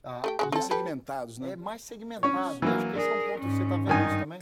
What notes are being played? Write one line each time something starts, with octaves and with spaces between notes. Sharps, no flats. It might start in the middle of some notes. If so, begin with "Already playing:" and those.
A3 G4 G5
G#3 C#4 F#4
C4 A4
G4 A4 B4
C#4 C#5
E3 F#3 A#3
D4 G#4 A#4
G#2 C#4
G#1 G2 D#3 D#4 G#5